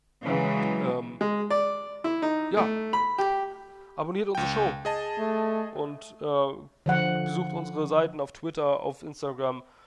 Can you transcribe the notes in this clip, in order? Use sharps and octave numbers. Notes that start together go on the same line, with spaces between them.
C#3 E3 F#3 G#3
G#3
D5
E4
D#4
A3
B5
G4
C#2 G5
G#4 D#5 A5
A3
D3 F3 F#5